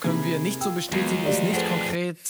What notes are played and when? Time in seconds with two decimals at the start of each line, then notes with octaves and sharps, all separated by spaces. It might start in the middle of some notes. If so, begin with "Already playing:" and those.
0.04 C3 A#3 D#4 G4 G#4 A#4 B5
0.61 F4 G5 E6
0.92 D#2 F3 F#3 G#3 B3
1.26 F3 A3 G4 D5
1.53 F2 A3 D4 G#4 B4 C5 F#5